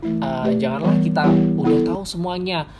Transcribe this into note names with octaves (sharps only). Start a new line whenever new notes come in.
E3 A3 E4
A3 G4 B4 D5
E3 G3 B3
E3 G3 B3 E4 G4
B3 E4 A4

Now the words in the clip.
uh, janganlah kita udah tahu semuanya.